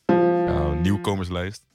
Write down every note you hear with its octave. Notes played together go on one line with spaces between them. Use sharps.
F3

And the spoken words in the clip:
ja, nieuwkomerslijst.